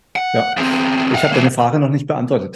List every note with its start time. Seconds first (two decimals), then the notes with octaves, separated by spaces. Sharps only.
0.16 F#5
0.57 E2 C4
1.14 F5 F#5
1.32 E3 A#3